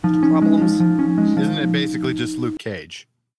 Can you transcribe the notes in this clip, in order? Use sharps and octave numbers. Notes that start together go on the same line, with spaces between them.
F3 D#4
C#4
G#3
F3
F3
C#4
G#3
F3